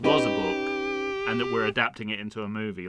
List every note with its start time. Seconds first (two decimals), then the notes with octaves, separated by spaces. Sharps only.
0.04 C#4 D#4 G4 B4